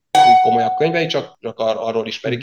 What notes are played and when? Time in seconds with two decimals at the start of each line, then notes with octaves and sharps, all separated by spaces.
0.15 F#5